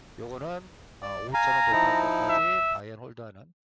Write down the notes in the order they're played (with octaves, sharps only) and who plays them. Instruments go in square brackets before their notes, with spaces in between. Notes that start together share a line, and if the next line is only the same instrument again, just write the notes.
[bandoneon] D5
[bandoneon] F5 G#5 [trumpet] A#5
[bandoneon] F3 D#4 E4
[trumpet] E5